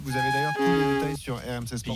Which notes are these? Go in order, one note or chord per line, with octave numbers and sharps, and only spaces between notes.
G#5
C#4 G#4